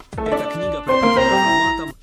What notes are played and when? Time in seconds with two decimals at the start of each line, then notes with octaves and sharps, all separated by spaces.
0.18 A3 A4
0.26 E5
0.32 D4 D5
0.88 C4 C5 C6
1.02 A#3 A#4
1.17 C4 C5 A#5
1.31 G3 G4
1.45 E4